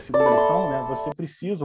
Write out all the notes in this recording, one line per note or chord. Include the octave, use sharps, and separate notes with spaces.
D5
A4
B5
E5
C6